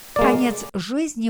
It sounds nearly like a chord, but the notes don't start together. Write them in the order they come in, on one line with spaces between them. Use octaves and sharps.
D5 A#3 G#3